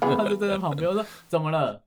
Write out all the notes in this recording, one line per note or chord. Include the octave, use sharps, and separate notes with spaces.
E3 B3 G#4